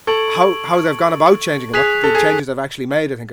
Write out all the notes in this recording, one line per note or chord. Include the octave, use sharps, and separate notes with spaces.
A4 C#6 G#6 D7 F#7
G#4 F#6 B6 F7
A4
G#4